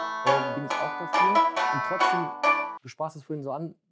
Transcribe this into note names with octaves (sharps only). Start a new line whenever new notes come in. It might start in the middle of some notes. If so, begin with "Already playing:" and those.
Already playing: E3 A3
B2 G#3 B3 C#4 C#5
D3 G#3 B3
E3 G#3 B3 D4 D5
E4 E5
B2 F#3 A3 F#4 F#5
D3 G#3 B3 F#4 F#5
E3 A3 D4 D5